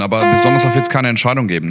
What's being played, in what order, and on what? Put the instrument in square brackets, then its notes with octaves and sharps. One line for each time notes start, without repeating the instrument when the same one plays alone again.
[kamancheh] F4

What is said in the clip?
Aber bis Donnerstag wird es keine Entscheidung geben.